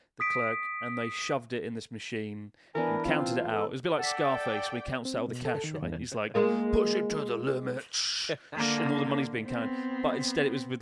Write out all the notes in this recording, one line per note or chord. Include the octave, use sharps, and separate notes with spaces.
D#6 B6 D7
E3 B3 D4 A#4 G#5
C4 F4
A4
A4 D5 F#5 G5 B6
C4
B2
A4
D#3
E2
G#3 A#3 F4
D3 A#3
B3 C4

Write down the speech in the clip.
the clerk, and they shoved it in this machine and counted it out. It was a bit like Scarface when he counts out all the cash, right? He's like, push it to the limit, shh, shh, and all the money's being counted. But instead, it was with